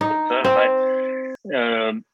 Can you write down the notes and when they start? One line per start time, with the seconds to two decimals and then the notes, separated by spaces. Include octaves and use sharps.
0.01 D#4
0.44 C4